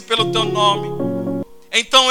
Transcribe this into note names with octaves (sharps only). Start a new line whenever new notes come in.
C#3 F3 F4
G#4
F#4
G#4
A#2 F#3 C#4
C#4